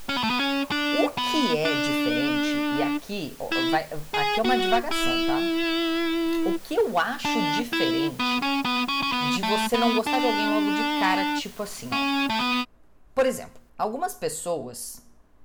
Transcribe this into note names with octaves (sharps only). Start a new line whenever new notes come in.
C#4
B3
A3
B3
C#4
D4
B3
D4
E4
G#4
F#4
E4
D4
E4
B3
C#4
B3
C#4
C#4
B3
A3
B3
D4
C#4
A3
B3